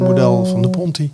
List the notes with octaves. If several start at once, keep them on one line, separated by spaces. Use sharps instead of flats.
F#3